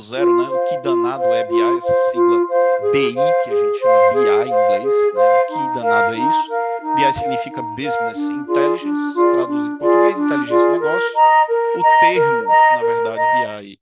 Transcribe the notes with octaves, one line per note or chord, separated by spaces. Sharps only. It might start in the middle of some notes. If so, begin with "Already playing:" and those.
F4
C5 F5
F4
C5 F5
F4
C5 F5
F4
C5 F5
G#4
C5 F5
G#4
C5 F5
G#4
C5 F5
G#4
C5 F5
D#4
A#4 F5
D#4
A#4 F5
D#4
A#4 F5
D#4
A#4 F5
D4
F4 G#4 D5
D4
F4 G#4 D5
D4
F4 G#4 D5
D4
F4 G#4 D5
A#4
D#5 A#5
A#4
D#5 A#5
A#4
D#5 A#5
A#4
D#5 A#5